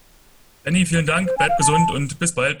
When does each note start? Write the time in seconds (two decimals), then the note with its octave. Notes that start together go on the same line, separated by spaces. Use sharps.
1.26 C5
1.38 G#5
1.49 F5
1.60 A5
1.72 A5